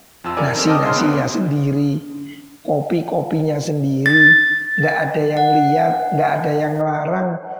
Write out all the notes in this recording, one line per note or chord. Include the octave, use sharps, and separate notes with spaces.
F2 F4 A5 E6
G4 A4 A#4 D5 G#5
D#3 C4
D#5 G5 A5 D6 D#6 F6
C#3 C6
D2 B3 D7
A6
F#5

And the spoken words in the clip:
nasi nasinya sendiri, kopi kopinya sendiri, nggak ada yang lihat, nggak ada yang larang,